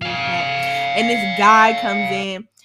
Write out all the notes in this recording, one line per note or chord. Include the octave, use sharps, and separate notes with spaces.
F5 G#5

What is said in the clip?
and this and that. And this guy comes in